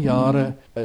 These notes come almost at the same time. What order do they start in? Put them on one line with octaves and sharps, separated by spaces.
G#3 A3 C#4 C#3